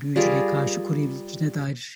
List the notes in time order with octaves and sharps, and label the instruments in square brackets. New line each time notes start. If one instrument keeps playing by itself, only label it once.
[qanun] G3 F4 G#4 A#4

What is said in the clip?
büyücülüğe karşı koruyabileceğine dair